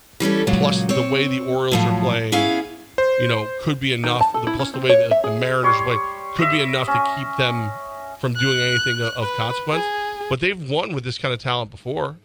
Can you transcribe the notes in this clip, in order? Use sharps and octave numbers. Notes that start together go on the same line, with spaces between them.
E3 G3 C#4 A4
A#2 C#3 F#3 G#3
C4 C#5
A2 F3 F#3
B3 C#4 E4 G#4 F5
C5
D#3
A5
A4
E4
C#4
C4
C#5
E5
G#4
G3 C#5 C6
D#5 E5
C#4
F#6
B4
G#4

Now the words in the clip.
plus the way the Orioles are playing, you know, could be enough. The plus the way that like the Mariners are playing could be enough to keep them from doing anything of, of consequence. But they've won with this kind of talent before.